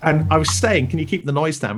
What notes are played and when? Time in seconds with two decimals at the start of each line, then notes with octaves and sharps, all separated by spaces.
0.12 D#3
0.22 F#2
0.34 E2
0.45 F#2